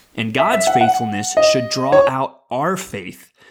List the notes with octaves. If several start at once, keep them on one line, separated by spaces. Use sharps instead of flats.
E5
E5
F#5
F#5
D#5
C#5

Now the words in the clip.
and God's faithfulness should draw out our faith